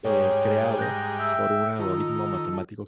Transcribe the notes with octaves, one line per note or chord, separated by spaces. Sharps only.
G#2 G3 C#5
F#6 G6 A#6
E5 G5
D#3 F4 A4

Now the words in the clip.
eh, creado por un algoritmo matemático